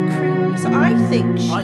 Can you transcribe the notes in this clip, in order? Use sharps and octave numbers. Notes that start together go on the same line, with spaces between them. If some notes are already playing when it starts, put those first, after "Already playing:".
Already playing: C3 D#3 F#3 F#4
A#2 F3